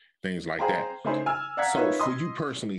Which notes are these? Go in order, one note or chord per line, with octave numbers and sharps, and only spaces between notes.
G#4 C5 F5 G5 A#5
C#3 A3 D#4 E4 G#4 C5
G#5 E6 F6
D5 F5 F#5 A#5 G#6 B6
D#4 F4 A#4 B4 C#5 E5
D#5 C6 D#6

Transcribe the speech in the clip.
things like that. So, for you personally,